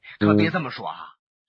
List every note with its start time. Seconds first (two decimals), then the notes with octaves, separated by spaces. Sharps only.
0.21 G#2